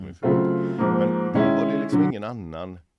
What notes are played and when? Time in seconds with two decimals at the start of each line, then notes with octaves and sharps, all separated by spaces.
0.23 C#3 F#3 A3 C4 F4
0.78 G#2 F3 A#3
1.34 D#3 G#3 C#4 E4
1.92 D3 F#3